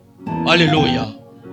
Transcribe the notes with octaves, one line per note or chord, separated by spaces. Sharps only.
E2 E3 A#3 A5
F5
E2 C3 F3 G5